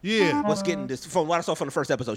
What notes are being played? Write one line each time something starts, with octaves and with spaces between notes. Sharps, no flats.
D4
D4
G#3
G3